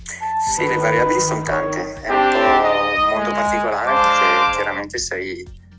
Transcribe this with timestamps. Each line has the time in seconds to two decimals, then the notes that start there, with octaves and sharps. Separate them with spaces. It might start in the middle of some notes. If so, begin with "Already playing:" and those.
0.21 A5
0.58 D#3 B4
1.51 C#5
2.10 C4 D4 G4
2.63 D#5
3.16 G#3
3.86 G#3 D4 C5 F5 A5 D6